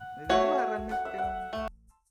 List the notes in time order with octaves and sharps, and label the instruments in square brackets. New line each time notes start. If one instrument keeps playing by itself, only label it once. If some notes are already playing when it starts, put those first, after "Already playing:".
Already playing: [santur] F#5
[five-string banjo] A3 F#4 C#5
[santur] F#5
E5
F#5
[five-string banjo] A3